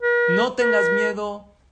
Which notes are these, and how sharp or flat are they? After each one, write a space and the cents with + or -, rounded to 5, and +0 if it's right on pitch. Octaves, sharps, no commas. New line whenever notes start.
A#4 +45
A#4 +45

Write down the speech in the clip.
no tengas miedo